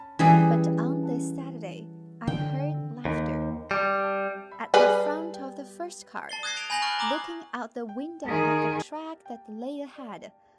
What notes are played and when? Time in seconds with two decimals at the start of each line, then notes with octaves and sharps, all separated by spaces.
0.19 E3 G3 C#4 G#4
2.27 D3 G5
3.05 D#2
3.71 G3
4.74 G3 G#4 B4
6.29 A5 A6 C7 G7
6.43 D#6 F#6 G#6 A#6 C7
6.56 G#6 D7 F7
6.70 G#5 B5 G6 A#6 F7 F#7
6.82 C#6 F6 F#6 A6 D7
6.99 A#5 D6 D#6 F#7
8.25 D#3 G#4